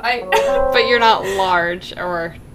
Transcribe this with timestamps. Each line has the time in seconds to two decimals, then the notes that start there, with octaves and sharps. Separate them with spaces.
0.21 F#3
0.47 C4
0.66 B4
0.93 B5
1.22 A#4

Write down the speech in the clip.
I. but you're not large or